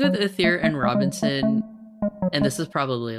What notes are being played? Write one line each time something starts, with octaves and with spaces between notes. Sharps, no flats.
F#3
A3
A3
G#3
G#3
F#3
A3
A3
G#3
F#3
G#3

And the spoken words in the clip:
with A'thir and Robinson, and this is probably